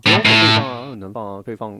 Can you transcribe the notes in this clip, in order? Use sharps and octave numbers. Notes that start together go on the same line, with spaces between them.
A2
A2